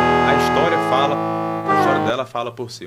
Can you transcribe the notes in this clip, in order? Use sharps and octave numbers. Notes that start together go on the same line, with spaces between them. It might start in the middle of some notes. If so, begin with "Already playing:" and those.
Already playing: E2 B2 G#4
A2 E3
G#2 D#3 G4
F#4
F4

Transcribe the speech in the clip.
a história fala, a história dela fala por si.